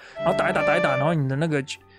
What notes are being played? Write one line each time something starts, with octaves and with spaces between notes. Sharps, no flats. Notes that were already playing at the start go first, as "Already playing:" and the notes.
D3 G3 D4 E5
D5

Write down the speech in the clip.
然后打一打打一打，然后你的那个